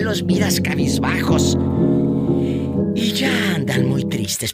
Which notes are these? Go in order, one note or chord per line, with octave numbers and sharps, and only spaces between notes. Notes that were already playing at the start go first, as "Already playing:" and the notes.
Already playing: G1 F#2 C#3 F3
G1 F#2 C#3 F3
F1 F2 C#3
F1 F2 C#3
F1 F2 C#3
F1 F2 C#3
G2 E3 G#3
G2 E3 G#3
G2 E3 G#3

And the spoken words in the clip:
los miras cabizbajos y ya andan muy tristes